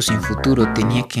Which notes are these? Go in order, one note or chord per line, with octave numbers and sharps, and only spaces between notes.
F2 B4 D#5 E5
C#2 B4 C#5
C2
A#1 B2 A3 A#4
A1 G2 A#2 C#3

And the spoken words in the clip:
sin futuro, tenía que